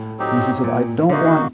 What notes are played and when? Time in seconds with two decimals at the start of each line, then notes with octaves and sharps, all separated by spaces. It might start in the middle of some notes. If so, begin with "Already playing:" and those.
Already playing: A2
0.19 F#3 C4 D#4 G4
0.64 A#2
1.10 D3 A#3 D#4 F#4
1.25 D#3